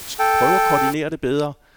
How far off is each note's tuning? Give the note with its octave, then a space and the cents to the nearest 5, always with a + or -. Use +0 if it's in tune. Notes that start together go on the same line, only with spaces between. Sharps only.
A4 +0 G5 +0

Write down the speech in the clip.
prøver at koordinere det bedre,